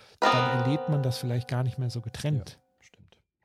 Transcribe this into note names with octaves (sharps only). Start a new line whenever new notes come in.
B3 C4 A#4 B4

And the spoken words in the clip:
dann erlebt man das vielleicht gar nicht mehr so getrennt. Stimmt.